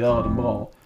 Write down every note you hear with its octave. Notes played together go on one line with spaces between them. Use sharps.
F2 G3
F1 F3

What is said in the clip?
göra den bra.